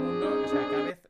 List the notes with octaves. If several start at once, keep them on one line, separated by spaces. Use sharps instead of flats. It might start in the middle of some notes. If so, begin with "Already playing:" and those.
Already playing: C4 D4 G#4
C#4 D#4
C4 D4